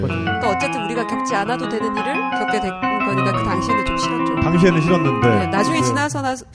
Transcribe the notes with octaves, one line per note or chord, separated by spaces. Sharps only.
E3
A3 F#5
C4 F#5
E3 G#5
E3
G#3
C4
E3
E3
G#3
C4
F#3 G#5
C4 G#5
C4 F#5
F#3 F#5
F#3
C4 F#5
C4 E5
F#3 D#5
E3 C#5
C4
C4 C5
E3
E3 E4
C4
C4 E4
E3
E3 F#4
C4 E4
C4 G#4
E3 F#5
E3
C4
C4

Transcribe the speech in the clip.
그러니까 어쨌든 우리가 겪지 않아도 되는 일을 겪게 된 거니까 그 당시에는 좀 싫었죠. 당시에는 싫었는데 네, 나중에 근데 지나서 나